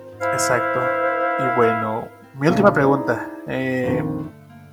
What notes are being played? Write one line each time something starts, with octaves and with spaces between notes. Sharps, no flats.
E4 C5 F5
B1 B2 D3
D#4 E4 G#4 C5 D5
A#1 F2 D#3